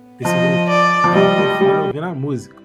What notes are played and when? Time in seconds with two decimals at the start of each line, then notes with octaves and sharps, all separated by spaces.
0.25 F3 D#5
0.70 D5
1.04 F3
1.15 G3 D#5
1.38 G3
1.61 G3